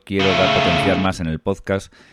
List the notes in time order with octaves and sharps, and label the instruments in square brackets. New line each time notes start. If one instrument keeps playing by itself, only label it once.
[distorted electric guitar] C#3 A3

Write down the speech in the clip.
quiero potenciar más en el podcast,